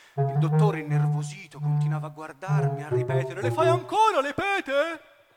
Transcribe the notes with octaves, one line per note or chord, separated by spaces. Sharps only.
C#3
D3
D#3
D3
D3
D3
C#3
B2
C3
A#2
B2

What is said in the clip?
Il dottore innervosito continuava a guardarmi, a ripetere, le fai ancora le pete?